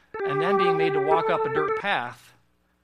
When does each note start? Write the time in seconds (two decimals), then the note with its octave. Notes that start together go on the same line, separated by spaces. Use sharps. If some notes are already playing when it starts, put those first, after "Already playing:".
0.14 A4
0.19 G4
1.11 A4
1.56 G4
1.68 A4